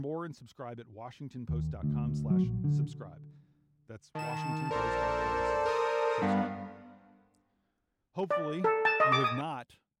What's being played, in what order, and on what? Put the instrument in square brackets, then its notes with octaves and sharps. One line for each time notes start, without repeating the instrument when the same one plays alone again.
[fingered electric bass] D#2
D2
F#3
A#1
D3
[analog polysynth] D#3 E7 [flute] A5
[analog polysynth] A#1 A#4 [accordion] A4 C5 D5
[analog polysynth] A#4 D#6
[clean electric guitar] G2 [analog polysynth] B3 [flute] F5
[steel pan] D5
A4
A5
D#5
D6
D#6